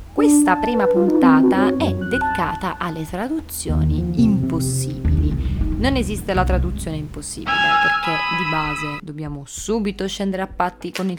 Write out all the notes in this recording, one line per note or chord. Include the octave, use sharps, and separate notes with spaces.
D4
A5
B4
F4
D#4
C4
F#4
C#5
F#2
F#6
A5
D#2
F3
C3
C3
D#2
E4
C2
G2
D#4
F2
C2
B3
D#3
C2
G#3
G#5 E6 F6 G#6
B5 D#6 E6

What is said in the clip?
Questa prima puntata è dedicata alle traduzioni impossibili. Non esiste la traduzione impossibile perché di base dobbiamo subito scendere a patti con il